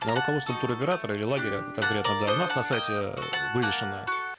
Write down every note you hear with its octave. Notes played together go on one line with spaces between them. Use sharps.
A#3 A5
A#5
F#5 A5
D#4 F#4 A4
A3
D4 G4
A#3 F#5 A5
A#4 D5
D4 A4 C5 D#5
F#5 A5
A#3 D#5 G5
F#4 A4
F#5 A5
A#3 F#5 A5
F#4 A4